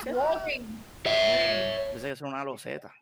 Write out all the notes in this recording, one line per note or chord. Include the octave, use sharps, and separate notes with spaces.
C#5 E5